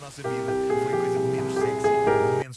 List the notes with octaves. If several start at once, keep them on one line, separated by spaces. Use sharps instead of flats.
C2 G4 A#4
C2 G4
A#2 G#4
F3 G4
C2
C2
G4
A#1 G#4
A#1 G#4
G#2 G4 A#4